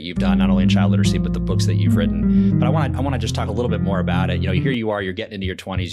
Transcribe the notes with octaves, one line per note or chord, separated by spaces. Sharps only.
A#1 G3
G#2
A#1 F3
G#2
A#3
A#1 G#3
G3
G#2
D#3
F1
F2 C3
F1 F3
F2 C3
D3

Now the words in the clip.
you've done, not only in child literacy but the books that you've written. But I want I want to just talk a little bit more about it. You know, here you are, you're getting into your 20s.